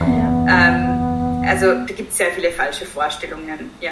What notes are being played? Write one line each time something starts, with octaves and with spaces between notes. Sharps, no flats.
F#1 E2 B3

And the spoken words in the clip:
ja. Ähm, also da gibt es sehr viele falsche Vorstellungen, ja.